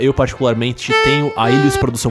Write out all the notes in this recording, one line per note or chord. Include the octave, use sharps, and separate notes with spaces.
A4
G4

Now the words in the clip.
eu, particularmente, tenho a Ilios Produção